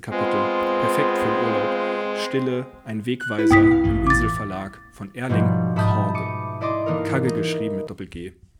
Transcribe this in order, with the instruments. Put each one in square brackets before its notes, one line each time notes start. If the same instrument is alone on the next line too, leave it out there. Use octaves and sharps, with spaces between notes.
[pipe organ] G#3 [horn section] B3 F4 [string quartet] C4
[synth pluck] F#6
E4 B4
[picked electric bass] C2 G2 B3 [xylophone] G5 D#6 B6
[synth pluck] F5
[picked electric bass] E1 A1 E3
[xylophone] D6 A6
[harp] G#2 B2 F3 G3
G#2 E5 A5 B5 D#6 G6
D6 C#7 D#7
E4 D5 D#5 C6 D6
E3 A#3 D#4 A4 A#4
D#4